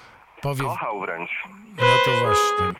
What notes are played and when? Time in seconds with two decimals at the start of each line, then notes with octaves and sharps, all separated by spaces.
1.80 B4 C5
2.25 G#4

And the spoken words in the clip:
Powiew... Kochał wręcz. No to właśnie.